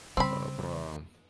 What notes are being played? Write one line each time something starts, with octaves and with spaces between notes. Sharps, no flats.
C#3 G3 C4 B5